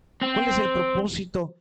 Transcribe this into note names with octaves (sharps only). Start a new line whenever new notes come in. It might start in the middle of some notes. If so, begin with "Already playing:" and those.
C4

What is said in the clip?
¿Cuál es el propósito